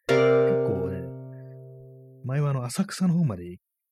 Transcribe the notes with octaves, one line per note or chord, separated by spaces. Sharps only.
C3 A#4 D5 F5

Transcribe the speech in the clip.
結構ね、前はあの、浅草の方まで行